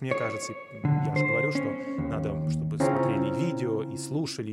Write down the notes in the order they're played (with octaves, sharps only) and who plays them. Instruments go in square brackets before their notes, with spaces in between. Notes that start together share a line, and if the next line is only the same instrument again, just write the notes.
[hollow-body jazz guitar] C#5
D3
C5
C#4
D#2
[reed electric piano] C#3 C4 C#4 E4 F4 A#5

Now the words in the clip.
мне кажется, я же говорю, что надо, чтобы смотрели и видео, и слушали,